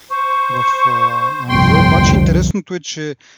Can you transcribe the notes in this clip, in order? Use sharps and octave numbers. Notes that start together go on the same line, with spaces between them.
C5 C#6
G1 C2 F2 G5 C6